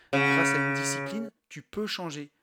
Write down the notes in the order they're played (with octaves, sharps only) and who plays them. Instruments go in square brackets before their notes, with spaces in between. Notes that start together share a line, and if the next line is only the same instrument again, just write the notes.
[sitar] C#3